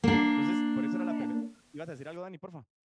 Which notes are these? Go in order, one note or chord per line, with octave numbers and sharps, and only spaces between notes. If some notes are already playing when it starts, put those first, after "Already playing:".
A#3 D4